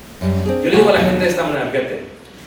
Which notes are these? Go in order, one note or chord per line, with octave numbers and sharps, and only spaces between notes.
F#2 G3
C4 D4 G#4
C#3 G#3 A#3 F#4 G4 A4
D#2 B2 F#3
D4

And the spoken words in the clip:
Yo le digo a la gente de esta manera, fíjate,